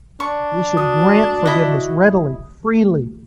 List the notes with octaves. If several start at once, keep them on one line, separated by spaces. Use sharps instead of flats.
D4 C#6
F#4 D#6
E4 D#5